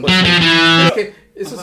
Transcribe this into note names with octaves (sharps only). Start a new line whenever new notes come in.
F#3
F3
E3